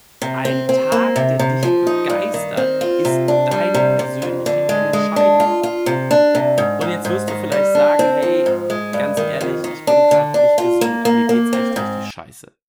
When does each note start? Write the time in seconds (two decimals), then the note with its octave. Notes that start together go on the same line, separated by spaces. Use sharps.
0.22 C3
0.45 C4
0.69 C4
0.92 A#3
1.16 C3
1.39 C3
1.63 F3
1.87 D#4
2.10 G2
2.34 D#3
2.57 C4
2.81 F4
3.05 C3
3.28 D4
3.51 G3
3.74 C3
3.99 C3
4.22 F2
4.46 D3
4.69 G#3
4.93 G#3
5.16 D4
5.40 F4
5.63 F4
5.86 C3
6.11 D4
6.35 C3
6.58 G#2
6.81 G#2
7.05 G#2
7.28 D#3
7.52 G3
7.75 D4
7.99 C4
8.22 F3
8.46 G#2
8.70 G#3
8.93 G2
9.17 D#3
9.41 F2
9.64 D#3
9.87 D4
10.11 D3
10.34 D4
10.58 F4
10.81 A#3
11.05 A#3
11.29 A#3
11.53 C4
11.76 G#2